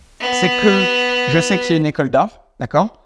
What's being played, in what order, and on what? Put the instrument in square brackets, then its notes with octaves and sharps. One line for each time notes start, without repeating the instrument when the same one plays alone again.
[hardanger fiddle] B3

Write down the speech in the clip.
C'est que je sais qu'il y a une école d'art, d'accord?